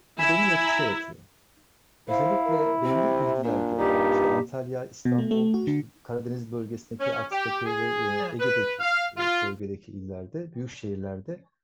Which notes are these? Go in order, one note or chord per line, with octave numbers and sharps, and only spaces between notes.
E4 G#5 B5 E7
A#5
E4 C5 F5
A#4
C3 C4
A#2 D4
G2 G3 D#4 G4
B2
A3
A3
F#4
D3
C#4
G4
G#4
B4
F5
F4